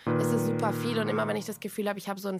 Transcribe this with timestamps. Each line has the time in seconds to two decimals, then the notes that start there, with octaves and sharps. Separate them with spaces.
0.06 A#2 D#3 B4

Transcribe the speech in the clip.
ist es super viel und immer wenn ich das Gefühl habe, ich habe so einen